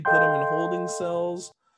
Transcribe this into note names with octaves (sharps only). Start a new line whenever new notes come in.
A4 D#5 F5 G5 C6 G6